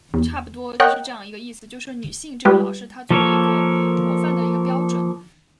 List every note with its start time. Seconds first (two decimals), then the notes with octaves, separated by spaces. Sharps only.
0.14 E2
0.80 A#4 C#5 D#5 F#5 G5 F#6
2.45 G3 G#3 F4 G4 B4
3.10 F3 A#3 A4 A#4 C#5